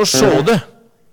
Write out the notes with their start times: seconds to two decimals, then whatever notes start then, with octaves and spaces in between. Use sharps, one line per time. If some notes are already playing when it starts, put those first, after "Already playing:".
0.14 C3
0.22 C#3
0.31 D#3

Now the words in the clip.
å se det